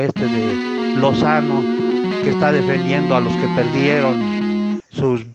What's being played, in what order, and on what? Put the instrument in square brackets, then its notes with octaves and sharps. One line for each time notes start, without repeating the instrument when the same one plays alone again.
[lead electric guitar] G#3
[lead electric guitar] A#3 [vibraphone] F#4
[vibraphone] F#4
[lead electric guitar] B3
[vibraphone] G#4
[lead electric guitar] A#3
[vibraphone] F4
[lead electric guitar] A#3 [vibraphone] D#4
[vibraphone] F4
F#4
F#4
[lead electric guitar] A#3
B3
F#3
G#3
G#3
F#3
F#3
[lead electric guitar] F3 [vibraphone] D4
[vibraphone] B3
A#3
G#3
[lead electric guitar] D#3 [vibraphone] F4
[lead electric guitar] F3
[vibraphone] F4
[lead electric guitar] B3
A#3
[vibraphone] D#4
[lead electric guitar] G#3
G#3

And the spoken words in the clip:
este de Lozano, que está defendiendo a los que perdieron sus